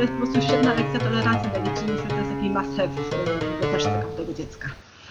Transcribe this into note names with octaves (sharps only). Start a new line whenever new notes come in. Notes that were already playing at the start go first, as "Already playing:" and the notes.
Already playing: C3
C#3
D3
D#3
C#3
B2
A2
G#2
G2
G#2
C#3
D#3
D3
C#3
C#3
D3
D#3
E3
D#3
D3
G#2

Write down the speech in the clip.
jest po prostu świetna lekcja tolerancji dla dzieci. Myślę, że to jest taki must have w biblioteczce każdego dziecka.